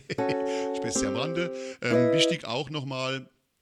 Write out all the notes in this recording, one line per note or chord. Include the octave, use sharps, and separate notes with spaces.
C#4 F#4 A4
C4 G4
E4 B4 D5 D#5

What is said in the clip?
Späßchen am Rande. Ähm, wichtig auch nochmal